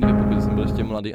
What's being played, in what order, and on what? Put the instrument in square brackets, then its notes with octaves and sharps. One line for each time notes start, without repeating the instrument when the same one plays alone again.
[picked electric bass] D1 G1 C3 G#3